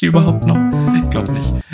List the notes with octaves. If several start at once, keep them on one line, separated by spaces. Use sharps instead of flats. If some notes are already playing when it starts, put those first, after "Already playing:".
G3
A2
A#2
B3
D3
B3
C#2
G2
C#3
B1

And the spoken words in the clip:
die überhaupt noch? Ich glaube nicht.